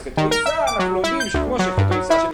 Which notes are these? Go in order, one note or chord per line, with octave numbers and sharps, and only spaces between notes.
D#3
A#4
E5
D6
F#3
E4
G6
D2
F#3
G2
F#3
E4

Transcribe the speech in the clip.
חטאו יישא אנחנו לומדים שכמו שחטאו יישא של